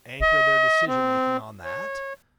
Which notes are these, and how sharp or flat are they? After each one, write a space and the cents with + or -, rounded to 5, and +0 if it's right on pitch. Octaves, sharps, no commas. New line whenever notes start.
D#5 +40
C4 -15
C#5 -25